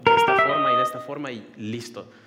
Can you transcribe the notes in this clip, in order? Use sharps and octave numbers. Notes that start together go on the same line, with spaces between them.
A#4
A#4
G4
E5
D#5